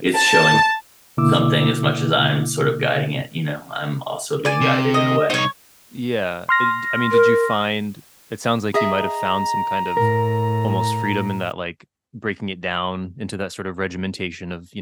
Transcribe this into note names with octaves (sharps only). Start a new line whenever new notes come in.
A5
B2 D3 A#3 E4 D6 E6
D5 G#5
C3
D#5
C2 D#4 C5 C#5
C6 F6 A#6
A#4
G#4 D#5 E5 A#5
A2 A#4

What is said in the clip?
it's showing something as much as I'm sort of guiding it. You know, I'm also being guided in a way. Yeah, I mean, did you find? It sounds like you might have found some kind of almost freedom in that, like breaking it down into that sort of regimentation of you